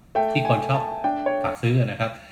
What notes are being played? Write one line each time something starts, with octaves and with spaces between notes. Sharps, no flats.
A3 G5
G#5
A3
A5
D4 G5
C#5